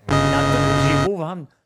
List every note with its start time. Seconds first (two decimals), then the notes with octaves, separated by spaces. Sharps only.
0.09 G1 C#3 D#5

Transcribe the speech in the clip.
Ouais, Dans tout- j'ai beau vendre